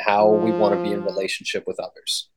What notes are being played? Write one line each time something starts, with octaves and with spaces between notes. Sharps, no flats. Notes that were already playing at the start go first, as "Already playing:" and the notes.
F3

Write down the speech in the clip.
how we want to be in relationship with others.